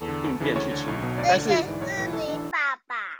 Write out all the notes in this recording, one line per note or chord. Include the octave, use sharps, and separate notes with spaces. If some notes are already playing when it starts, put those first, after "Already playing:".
Already playing: E2 A4
D3
D2
C#3 E3
D2 C#5
D3
B1
B2
D2 D5
D3
G#1
G#2 E3
B1 C#5
A2 E3
A1 A4
D4
E3